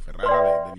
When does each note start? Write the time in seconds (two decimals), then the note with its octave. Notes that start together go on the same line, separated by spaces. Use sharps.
0.23 B4
0.26 C6
0.28 D5
0.31 G5
0.34 E5